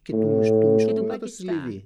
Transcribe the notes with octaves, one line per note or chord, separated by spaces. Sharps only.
A2